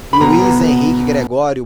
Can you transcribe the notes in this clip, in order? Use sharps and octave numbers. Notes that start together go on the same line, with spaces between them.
B5
B2 A#5
B3
B2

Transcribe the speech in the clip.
Luiz Henrique Gregório.